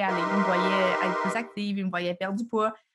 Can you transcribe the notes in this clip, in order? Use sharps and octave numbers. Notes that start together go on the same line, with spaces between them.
D#4 G4 A#4 B4 E5 C6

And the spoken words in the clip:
aller, ils me voyaient être plus active, ils me voyaient perdre du poids.